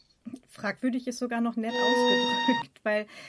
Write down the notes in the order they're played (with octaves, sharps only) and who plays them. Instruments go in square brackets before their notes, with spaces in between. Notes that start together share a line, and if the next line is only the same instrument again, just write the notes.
[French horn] B3 [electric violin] A#5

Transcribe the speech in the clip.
fragwürdig ist sogar noch nett ausgedrückt, weil